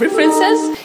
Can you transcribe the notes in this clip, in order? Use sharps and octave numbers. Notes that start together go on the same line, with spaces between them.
G4
A4
D#4